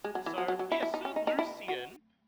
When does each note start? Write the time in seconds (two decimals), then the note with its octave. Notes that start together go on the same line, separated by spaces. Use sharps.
0.04 G#3
0.15 F#3
0.26 E3
0.38 F#3
0.48 F#3
0.59 F#3
0.72 E4
0.82 E4
0.94 D#4
1.05 C#4
1.16 D#4
1.27 D#4
1.39 E4
1.68 F#4